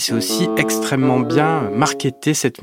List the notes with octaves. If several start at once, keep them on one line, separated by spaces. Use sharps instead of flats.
F#2
A2
D3
C#3
D3
E3
C#3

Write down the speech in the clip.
sait aussi extrêmement bien marketer cette